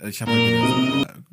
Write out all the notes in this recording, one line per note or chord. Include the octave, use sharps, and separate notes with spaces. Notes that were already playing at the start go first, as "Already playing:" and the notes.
A#2 A#4
C3 D#5
C#3